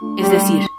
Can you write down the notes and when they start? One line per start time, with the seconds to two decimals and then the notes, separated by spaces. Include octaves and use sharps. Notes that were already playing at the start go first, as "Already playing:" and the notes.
Already playing: A3 D4 F4
0.21 G3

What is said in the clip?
es decir,